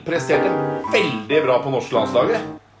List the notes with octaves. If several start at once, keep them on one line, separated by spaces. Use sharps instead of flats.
C3
B3 C#4 D#4 G4 G#4 A#4
A2 B5
C#3 D#5
G2 C3 C4
A1 D#3